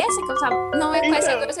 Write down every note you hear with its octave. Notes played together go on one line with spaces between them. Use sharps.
F#4 D6
C6
C5
D6
F#4 F#5
C5 D5
E4 E5
B4 D5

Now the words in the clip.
essa que eu tava. Não, é Equestria então... Girls